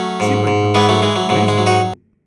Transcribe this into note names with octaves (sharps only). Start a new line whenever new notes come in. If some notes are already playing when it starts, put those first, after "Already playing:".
Already playing: F#3 A3 C#4
G#2
G#2
E3 G#3 B3
F#3 A3
E3 G#3
F#3
G#2 F#3
G#3
F#3
D#4 F#4